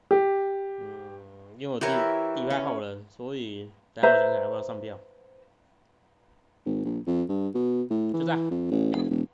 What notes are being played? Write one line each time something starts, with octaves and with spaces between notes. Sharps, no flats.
G4
E3 E4 G4 A#4 C#5
C#4
B4 C5 E5 A#5
G#1
A#1
F2
G2
B2
A2
E3
F2
A1
F1
E1